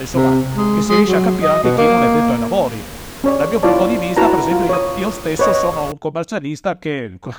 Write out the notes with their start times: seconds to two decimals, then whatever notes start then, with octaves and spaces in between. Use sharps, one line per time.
0.16 C3
0.56 G#3
0.88 G#3
1.08 F#3
1.43 D#5
1.64 B2
1.78 A#3
3.24 C#4 C#5 D5
3.63 E4 F4 C#5 D5 A5
4.17 E4 F#4 B4 A5 A#5
4.51 F4
4.69 C#5 D#6
5.39 B4 C#5 D#5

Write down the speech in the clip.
insomma, che si riesce a capire anche chi non è detto ai lavori. Dal mio punto di vista, per esempio, io, io stesso sono un commercialista che,